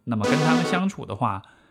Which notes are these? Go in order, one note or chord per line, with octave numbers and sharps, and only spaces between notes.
D#3 G#3 B3 C#4 F#4 A4
D#3 G#3 C#4 F#4 A4